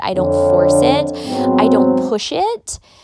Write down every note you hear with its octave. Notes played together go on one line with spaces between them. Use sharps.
F2 D3 C#5
G#2 F#3 B3 C4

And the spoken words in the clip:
I don't force it. I don't push it.